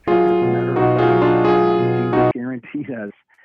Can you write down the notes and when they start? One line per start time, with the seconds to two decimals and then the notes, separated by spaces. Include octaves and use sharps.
0.07 F#3 F4 G#4
0.41 B2
0.76 B2 D#4 F#4
0.98 F4 G#4
1.10 F#3
1.22 D4 F4
1.44 F#3 F4 G#4
1.79 B2
2.12 B2 D#4 F#4